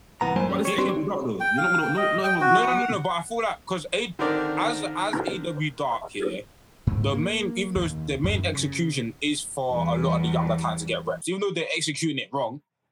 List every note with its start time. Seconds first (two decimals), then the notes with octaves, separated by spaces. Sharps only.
0.21 C2 E3 B3 A#5
0.36 G2 F#3 A#3 D4 C5 G#5
0.49 G3 C#4
0.65 C#5
0.78 C4 D4 B4 C6
1.40 G5
1.58 F5
1.82 G5
1.97 D#5
2.24 G5
2.41 F#4
2.62 F#5
4.19 D3 D#3 C4 A#4 D5
6.87 G#2
7.13 A#3
7.76 D#2
8.24 F#2
8.54 C#3
9.71 E2 G3